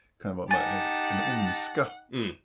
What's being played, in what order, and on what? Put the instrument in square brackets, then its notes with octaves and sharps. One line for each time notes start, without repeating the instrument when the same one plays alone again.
[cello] D#4 G4 [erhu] F#5 [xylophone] G#5 A6 [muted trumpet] A5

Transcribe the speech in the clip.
kan vara en ondska, Mm.